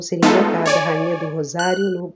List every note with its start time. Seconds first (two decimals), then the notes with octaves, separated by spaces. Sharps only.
0.22 G#3 A3 B3 D#4 F4 A4
0.66 C#5 D5 G#5
1.59 F#6